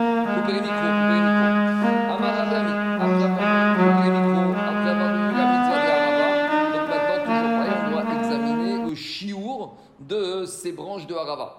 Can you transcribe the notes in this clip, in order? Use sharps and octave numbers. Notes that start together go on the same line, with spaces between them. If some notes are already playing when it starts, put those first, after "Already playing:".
Already playing: A#3
G#3
G#3
A#3
G#3
F#3
G#3
F#3
G#3
B3
D4
D#4
D4
A#3
G#3
A#3